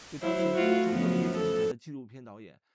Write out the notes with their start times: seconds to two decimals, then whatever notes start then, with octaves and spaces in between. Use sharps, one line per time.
0.21 F#3 E4 C5
0.54 A3 F4 F#4
0.88 F#2 F3 B3
1.36 A4